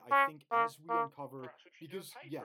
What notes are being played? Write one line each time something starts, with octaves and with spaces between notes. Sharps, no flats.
C#4
A#3
A#3